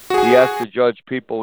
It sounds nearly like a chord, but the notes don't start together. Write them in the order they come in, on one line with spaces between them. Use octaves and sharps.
F#4 G#4 G#5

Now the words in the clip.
He has to judge people.